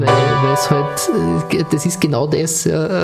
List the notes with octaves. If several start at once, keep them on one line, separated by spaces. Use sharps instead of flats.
G4 B4 C#5 D5 F#5 B5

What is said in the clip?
Weil, weil es halt, äh, das ist genau das, äh,